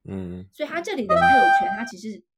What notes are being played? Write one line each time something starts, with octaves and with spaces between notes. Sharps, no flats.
D#5
E5
G5